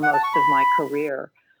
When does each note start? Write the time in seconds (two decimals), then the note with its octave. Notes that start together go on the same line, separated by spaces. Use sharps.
0.03 F#5
0.13 A5
0.23 C#6
0.34 B5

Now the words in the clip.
most of my career.